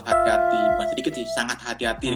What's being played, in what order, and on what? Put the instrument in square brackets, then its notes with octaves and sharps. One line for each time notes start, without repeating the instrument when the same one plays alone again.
[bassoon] F4 [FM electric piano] E5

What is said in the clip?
sedikit hati-hati, bukan sedikit sih, sangat hati-hati Hmm.